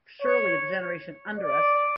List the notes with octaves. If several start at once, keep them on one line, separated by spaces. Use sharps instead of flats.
C#5
D5